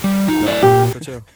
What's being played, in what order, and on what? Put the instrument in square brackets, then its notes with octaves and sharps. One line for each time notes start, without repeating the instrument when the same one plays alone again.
[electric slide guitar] G3
D#4
A3 E4 D5
[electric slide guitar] A#2 [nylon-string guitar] G4